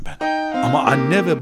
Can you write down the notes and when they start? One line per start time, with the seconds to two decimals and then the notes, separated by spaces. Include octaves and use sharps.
0.21 D#4 G5
0.54 C4 F5
0.86 A#3 G4